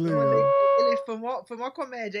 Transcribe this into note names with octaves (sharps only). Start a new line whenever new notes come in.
C#5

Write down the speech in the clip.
Mandei pra ele, foi mó, foi mó comédia.